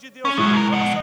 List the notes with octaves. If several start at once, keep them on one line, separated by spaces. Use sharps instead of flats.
C#4 C#6
A2 F#3 G#3 E4
B2 A#4
F3 F#5